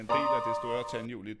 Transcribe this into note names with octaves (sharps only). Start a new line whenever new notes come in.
D5 A#5 C6 D#6